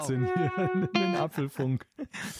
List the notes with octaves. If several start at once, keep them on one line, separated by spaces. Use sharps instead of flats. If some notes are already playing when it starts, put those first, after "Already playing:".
F#4
F4